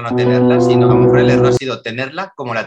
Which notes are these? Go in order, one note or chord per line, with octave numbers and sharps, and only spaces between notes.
B2
B3
B2
F4
B2
C2
B3
B2
B2